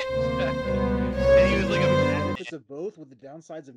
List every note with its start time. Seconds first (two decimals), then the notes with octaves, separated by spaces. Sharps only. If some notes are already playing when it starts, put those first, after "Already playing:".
Already playing: C5
0.11 D2 C3 F3 A#3
0.64 C#2 B2 G3 B3
1.16 C2 A#2 G3 B3 C#5
1.69 F#2 D3 G3 B3 C5